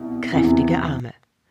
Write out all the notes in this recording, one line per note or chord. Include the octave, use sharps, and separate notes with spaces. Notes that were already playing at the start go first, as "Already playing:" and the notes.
Already playing: C2 B2
E2 C3 E3 B3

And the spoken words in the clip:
kräftige Arme.